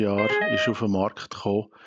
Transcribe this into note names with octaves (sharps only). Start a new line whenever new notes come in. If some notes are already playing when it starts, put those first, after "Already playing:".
C5
G#4
D#5